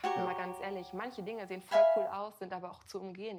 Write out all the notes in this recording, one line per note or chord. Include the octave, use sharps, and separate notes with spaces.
F#4 G4 C#5 A#5
E5 F5 G#5 B5